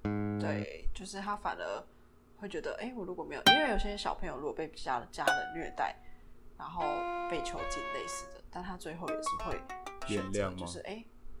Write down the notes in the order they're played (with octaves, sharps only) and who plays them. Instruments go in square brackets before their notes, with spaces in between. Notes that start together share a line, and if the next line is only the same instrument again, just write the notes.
[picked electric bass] G#2
[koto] G5
[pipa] F#5
[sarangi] F4
C#5
[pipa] D#4
C#6
A3
C4
F#4
G4
C3
C4